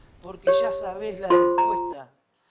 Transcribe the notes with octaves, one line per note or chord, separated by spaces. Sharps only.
G4 C#5
F4 G#4 C5 C6
A#5